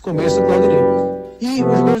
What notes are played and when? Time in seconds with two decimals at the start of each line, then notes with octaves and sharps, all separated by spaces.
0.12 F#1 F#2 G3 B4
1.57 C3 F3 A3 B3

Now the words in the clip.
começo do Claudinei. E os gols